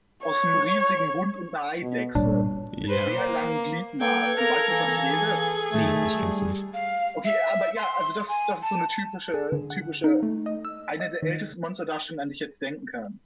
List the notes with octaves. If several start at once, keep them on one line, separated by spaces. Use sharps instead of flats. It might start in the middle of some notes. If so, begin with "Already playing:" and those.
C#5
B2
G2 A#2 G3 D4 C#5
B4 C5
A#3
A#3 A4 B4 G5 G#6
A#4 F5 A#5
E3
G#4
D#3 A3
G3
F5
E5
C6
G#5
A5
G#4
D3
F#5
D#4
A3
D#5
E6
D#5
D#3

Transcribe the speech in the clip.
aus einem riesigen Hund und einer Eidechse. Mit ja. sehr langen Gliedmaßen. Weißt du, wovon ich rede? Nee, ich kenn's nicht. Okay, aber ja, also das, das ist so eine typische, typische, eine der ältesten Monsterdarstellungen, an die ich jetzt denken kann.